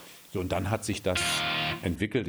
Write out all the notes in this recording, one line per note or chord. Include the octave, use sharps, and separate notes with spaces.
D#2 F4